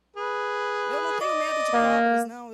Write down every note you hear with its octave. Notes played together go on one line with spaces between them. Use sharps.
G#4 B4
D5 D#5
A#3